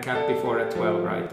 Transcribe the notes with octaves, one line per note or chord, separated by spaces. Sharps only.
A4 D5
G4
F3
F3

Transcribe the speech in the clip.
cap before at 12 right?